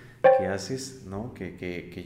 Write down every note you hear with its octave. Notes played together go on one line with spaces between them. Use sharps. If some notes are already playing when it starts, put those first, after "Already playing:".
C5 C#5 G5 A6